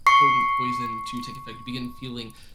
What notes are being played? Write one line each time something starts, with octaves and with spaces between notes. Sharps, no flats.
C#6 C7